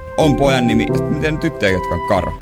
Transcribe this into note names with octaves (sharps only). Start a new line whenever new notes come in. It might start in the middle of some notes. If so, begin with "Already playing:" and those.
Already playing: C5
D3 F#3 G5
C3 E3
C5
B2 D3
C3 E3 G4
C5
B5